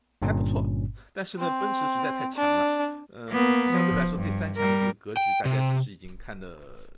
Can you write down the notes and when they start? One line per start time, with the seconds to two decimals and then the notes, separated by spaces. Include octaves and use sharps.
0.22 G1 G2 A#2 C#4
1.39 C4
2.36 D4
3.29 A#3 B3
3.72 F3
4.16 G2
4.57 G3 A#4
5.17 G5
5.45 C3